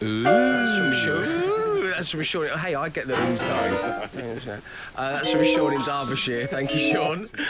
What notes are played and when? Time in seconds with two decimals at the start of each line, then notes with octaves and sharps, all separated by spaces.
0.25 F#4 D5 F5 F#6
3.11 A1 F#2 A2 E3 G4 B4
3.24 F3
3.39 C3 F3 G3
3.56 A#3 E4 A4 A#4 F5
3.70 B3 D4 A#4
3.82 F4 G5
5.23 D#4 B4 C5 A#5
5.57 G5 A#5
5.76 C#6 E6
6.37 C#5
6.69 C#4 D#4 A4 C#5 E5
6.90 A#4 C#5 E5 F#5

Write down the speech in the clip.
Ooh. That's from Sean. Ooh, that's from Sean. Hey, I get the ooze Sorry, going. sorry. Uh, that's from Sean in Derbyshire. Thank you, Sean.